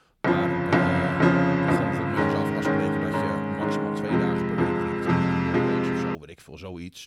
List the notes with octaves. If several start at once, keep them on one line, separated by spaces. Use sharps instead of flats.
G1 F2 C#3 F3
G1 F2 C#3 F3
G1 F2 C#3 F3
G1 F2 C#3 F3
G#2 D#3 G#3 C#4
G#2 D#3 G#3 C#4
G#2 D#3 G#3 C#4
G#2 D#3 G#3 C#4
F2 C3 F3 G#3
F2 C3 F3 G#3
F2 C3 F3 G#3
F2 C3 F3 G#3